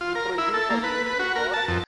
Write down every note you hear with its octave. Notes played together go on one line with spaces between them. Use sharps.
F4
A#4
E4
A4
A#3
B4
B4
F#4
A#4
A5
F2